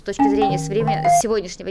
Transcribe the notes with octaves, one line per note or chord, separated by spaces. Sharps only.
C#4 G#5
G5
D#3
D#3
G5
F5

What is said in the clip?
точки зрения сегодняшнего